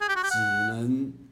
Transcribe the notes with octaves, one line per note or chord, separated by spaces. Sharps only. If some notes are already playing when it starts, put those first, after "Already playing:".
G#4
G4
F#4
G4
F#5